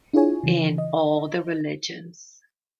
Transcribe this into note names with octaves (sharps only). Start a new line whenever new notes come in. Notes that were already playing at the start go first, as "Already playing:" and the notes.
D4 E4 F4 G#4 C#5 G#5
C#3 E3
D#5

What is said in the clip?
in all the religions,